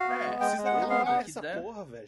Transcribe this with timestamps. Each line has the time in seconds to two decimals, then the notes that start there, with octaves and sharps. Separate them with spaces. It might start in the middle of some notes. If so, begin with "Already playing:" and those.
Already playing: F#4 F5
0.08 B3
0.25 G#3
0.40 G#3 G5
0.58 G#3
0.66 F#5
0.74 B3
0.90 B3 F5
1.06 B3 F#5